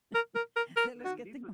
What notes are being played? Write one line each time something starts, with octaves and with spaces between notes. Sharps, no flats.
A#4
A#4
A#4
A#4
F#4